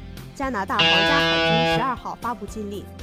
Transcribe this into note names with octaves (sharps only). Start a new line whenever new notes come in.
E3